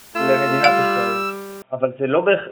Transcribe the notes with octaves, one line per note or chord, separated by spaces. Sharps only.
A3 F4 E6
G3 F5